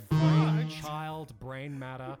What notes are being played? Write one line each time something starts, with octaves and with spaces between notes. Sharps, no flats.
D#3